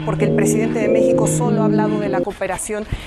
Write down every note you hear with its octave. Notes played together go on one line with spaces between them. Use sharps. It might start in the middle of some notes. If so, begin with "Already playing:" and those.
Already playing: D#3
A#3 D#4 G#4 C#5
F#3
C4 F4 A#4 C#5
D#3
G#3 D#4 G#4
F3
C4 F4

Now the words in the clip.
porque el presidente de México solo ha hablado de la cooperación